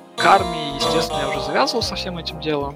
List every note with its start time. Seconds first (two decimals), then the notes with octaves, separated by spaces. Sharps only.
0.18 A#3 E4 F4
0.80 D3 E3 A3 A#3 E4
1.10 D#3 G3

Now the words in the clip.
к армии, естественно, я уже завязывал со всем этим делом.